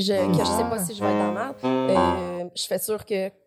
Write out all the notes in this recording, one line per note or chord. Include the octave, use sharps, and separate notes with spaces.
G2
F2
G#2
C3
F2